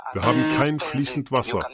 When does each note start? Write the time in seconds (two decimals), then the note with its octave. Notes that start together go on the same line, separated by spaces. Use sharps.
0.24 D#3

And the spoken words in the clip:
Wir haben kein fließend Wasser.